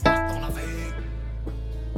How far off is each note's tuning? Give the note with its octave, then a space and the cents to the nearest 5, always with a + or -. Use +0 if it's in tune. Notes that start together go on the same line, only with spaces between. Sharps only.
E4 +0 A5 -10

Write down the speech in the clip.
pas dans la